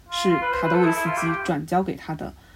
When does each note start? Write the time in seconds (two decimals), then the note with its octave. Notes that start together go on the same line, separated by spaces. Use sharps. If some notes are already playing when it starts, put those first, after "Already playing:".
0.09 F4
0.30 F4
0.42 B4
0.53 C5
0.63 B4
0.74 A4
0.84 E4
0.95 E4
1.06 F4
1.17 G4
1.28 G4